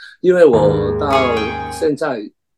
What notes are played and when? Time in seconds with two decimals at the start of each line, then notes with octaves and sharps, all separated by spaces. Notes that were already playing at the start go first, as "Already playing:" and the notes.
0.53 D#2 G#2
1.10 C#4 G#4 C#5
1.37 G5